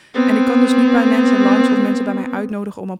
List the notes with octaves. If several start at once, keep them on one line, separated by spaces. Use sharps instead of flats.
B3 C4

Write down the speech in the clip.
en ik kan dus niet bij mensen langs of mensen bij mij uitnodigen om een